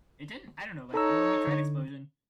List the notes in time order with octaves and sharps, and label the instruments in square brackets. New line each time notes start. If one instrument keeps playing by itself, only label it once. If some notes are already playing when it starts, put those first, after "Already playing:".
[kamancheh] D#4 C#5 [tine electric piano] A4 A#5 E6
[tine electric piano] D3